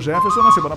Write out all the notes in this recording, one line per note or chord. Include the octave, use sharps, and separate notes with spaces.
C6
D#6
C#6